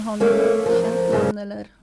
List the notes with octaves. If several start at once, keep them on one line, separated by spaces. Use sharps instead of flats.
A3 A#3 C#4
F3 A#4
G2 C#3 E3